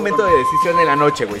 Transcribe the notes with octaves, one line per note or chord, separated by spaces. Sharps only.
C6